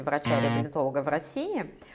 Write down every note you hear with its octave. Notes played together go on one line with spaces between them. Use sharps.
A#2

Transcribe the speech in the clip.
врача-реабилитолога в России.